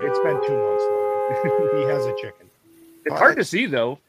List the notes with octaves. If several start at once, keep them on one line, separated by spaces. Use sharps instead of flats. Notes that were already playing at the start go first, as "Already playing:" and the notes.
Already playing: G4 B4
G#4 C5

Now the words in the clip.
It's been two months, Logan. he has a chicken. It's hard to see, though.